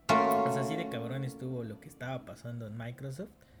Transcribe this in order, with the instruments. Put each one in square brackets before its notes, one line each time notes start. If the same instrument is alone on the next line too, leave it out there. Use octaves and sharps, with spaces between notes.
[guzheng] A3 A#3 C#4 F4 F#4